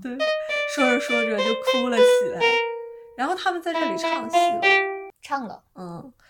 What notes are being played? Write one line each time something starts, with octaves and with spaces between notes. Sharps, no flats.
D#5
D5
D5
D5
C5
C5
B4
A#4
E4
E4
F4
G4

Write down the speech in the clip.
对，说着说着就哭了起来。然后他们在这里唱戏了嘛？唱了，嗯，